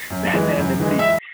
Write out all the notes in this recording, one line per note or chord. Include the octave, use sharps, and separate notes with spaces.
F#2
E3 G#3
F#2
E3 G#3
E5